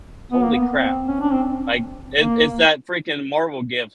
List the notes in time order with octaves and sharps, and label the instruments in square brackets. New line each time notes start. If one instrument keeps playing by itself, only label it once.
[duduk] B3
A#3
B3
C4
C#4
D4
C4
A#3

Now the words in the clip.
holy crap! Like it, it's that freaking Marvel gift.